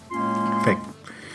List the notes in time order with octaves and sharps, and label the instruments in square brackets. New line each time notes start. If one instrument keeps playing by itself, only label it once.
[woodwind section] A2 G#3 A#3 C#4 F4 C6